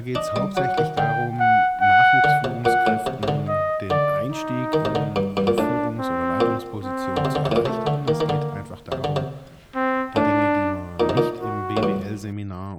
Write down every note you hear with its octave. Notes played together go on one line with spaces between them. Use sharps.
D4 D#5
G3
F#3 F#5
D#3
D3 G5
F#5
F#5
D3
C3
A#2 F#5
A2
C3
C3
D3
D#5
D3 D5
D#4
D#3
C3
D3
G2
G2
A#2
A2 D4
C4
A#2
C4
D3
C3
D3
C3
A2
A#2
C3 A3
D3
D#3 A#3
D#3
D3
C3
D3
C3
C4
A2 D4
A#2 D#4
C3
A#2
F#4
A2
G2